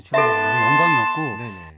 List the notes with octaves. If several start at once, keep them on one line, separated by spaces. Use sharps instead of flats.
B3 A4 E5 A5 C6